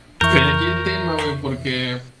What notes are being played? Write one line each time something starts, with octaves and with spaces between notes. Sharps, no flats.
F2 E3 A#4 E5 C#6 G6